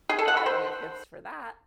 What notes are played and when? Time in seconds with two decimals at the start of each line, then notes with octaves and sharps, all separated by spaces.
0.09 G#4
0.19 A4
0.28 F#5
0.37 B5
0.46 C5